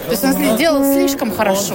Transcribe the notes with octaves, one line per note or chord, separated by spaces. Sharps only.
F#3
C#4